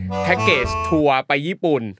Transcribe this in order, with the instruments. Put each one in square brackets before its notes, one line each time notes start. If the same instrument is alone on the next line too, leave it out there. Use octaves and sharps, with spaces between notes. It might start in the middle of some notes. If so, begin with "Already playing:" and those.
Already playing: [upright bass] F#2
[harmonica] B3 D4
B3
[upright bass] A2 [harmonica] A3
[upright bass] G2
[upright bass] F#2 [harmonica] G3
[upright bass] E2 [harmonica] A3